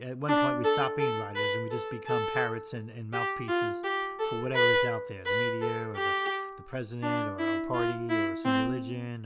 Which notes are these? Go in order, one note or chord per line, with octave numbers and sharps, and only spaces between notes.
D4
A4
A4
B4
A4
A4
G4
F4
G4
A4
B4
B4
A4
G4
D4
E4
F4
E4
C4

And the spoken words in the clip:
at one point we stop being writers and we just become parrots and, and mouthpieces for whatever is out there, the media or the the president or a party or some religion